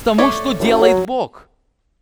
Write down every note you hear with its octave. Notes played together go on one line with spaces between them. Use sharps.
A3 C#5 D5
F#2 A2
F#3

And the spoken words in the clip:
тому, что делает Бог.